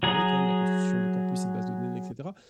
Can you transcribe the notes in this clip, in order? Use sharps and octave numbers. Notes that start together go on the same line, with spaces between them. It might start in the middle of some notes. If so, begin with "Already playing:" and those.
F#3 G#4 A#5 D#6